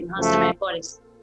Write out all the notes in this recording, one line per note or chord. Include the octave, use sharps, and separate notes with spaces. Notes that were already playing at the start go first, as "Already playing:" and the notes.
F#2 C#3 F3 A3